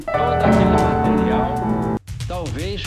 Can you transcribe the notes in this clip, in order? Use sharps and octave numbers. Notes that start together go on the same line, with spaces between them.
E5
E1 D5 F#5
D2 C3 F#3 A3 E5 G5
D2 F#5 A5
D3 F#3 A3
B1 F#5 A5
A2 E3 G3